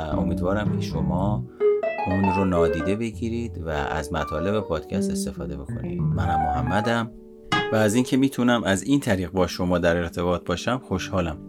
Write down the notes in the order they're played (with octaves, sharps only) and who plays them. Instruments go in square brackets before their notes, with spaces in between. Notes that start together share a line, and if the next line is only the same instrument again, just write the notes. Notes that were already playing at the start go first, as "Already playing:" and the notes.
[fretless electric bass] A#1 F#2 F#3 D4
G#2 E3 G3 G#3
C2 D3 D#3 F#3
B1
[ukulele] G#4
E5
G#5
D#5
A5
B4
G#4
C5
D4
[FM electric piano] F2
A4
D6
D5
A#4
F#4
G3
F3
A#2
F3
D#2
G2
G5
F#5
B2
G#5
D#5
[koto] G#4